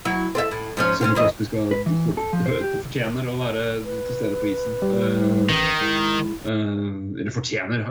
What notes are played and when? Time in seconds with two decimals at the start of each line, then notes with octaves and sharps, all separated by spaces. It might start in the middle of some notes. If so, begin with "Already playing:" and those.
0.05 F#3 E4
0.35 C4 A4 E5
0.51 A2
0.77 G#2 F3 C#4
1.01 A#3 C4 C#4
1.15 G#2 E3 D#5
1.71 B4
1.86 E3
2.17 A4
2.33 F3
2.46 C5
2.61 G4
3.85 B4
4.82 G3
5.49 A1 D#3
5.81 G#2 E4